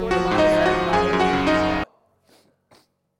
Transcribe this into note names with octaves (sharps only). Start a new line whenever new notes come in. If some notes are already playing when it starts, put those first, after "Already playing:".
Already playing: F#3
F3 F#4 F#5
G#2
D#4 D#5
F3
F#4 F#5
F3
F#2 G#4 G#5
F#2
F#4 F#5
C#3
D#4 D#5
F#2